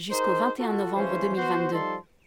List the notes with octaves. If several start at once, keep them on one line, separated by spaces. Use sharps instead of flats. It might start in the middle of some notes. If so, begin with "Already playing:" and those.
D#4 G#4 A#4 C5
F4 F#4 A4
E3 F3 G#3 C#4 C5
B3 F#4 C5
F3 G3 D#4 A4 A5 C6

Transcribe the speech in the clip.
jusqu'au 21 novembre 2022.